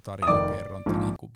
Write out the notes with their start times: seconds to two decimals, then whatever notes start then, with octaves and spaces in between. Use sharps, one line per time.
0.22 D#6
0.27 F1 F2 D#3 D5 D6
0.86 A#1 G#2 F3